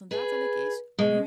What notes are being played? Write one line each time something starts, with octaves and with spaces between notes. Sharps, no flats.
G#4 B4
B2 G#3